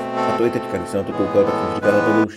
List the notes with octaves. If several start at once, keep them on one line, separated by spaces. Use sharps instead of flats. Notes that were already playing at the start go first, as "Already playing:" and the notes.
Already playing: B2 A3 C4
A4
B2 A3 C4
A2 E3 G#3 B3 G#4
A4
A2 E3 G#3 B3 B4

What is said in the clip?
A to i teďka, když jsem na to koukal, tak jsem si říkal, tohle už